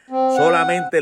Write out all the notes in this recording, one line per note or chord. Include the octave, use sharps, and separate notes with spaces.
C4
F#5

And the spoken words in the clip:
solamente